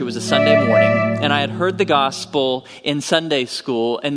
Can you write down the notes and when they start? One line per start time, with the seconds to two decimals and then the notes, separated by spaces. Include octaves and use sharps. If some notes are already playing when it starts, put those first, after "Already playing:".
Already playing: A2 F#3
0.30 D5 E5
0.69 D5 E5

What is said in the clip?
It was a Sunday morning, and I had heard the gospel in Sunday school, and